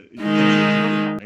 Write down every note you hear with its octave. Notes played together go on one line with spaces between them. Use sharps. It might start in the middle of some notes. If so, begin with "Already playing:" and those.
D#3 G#3 D#4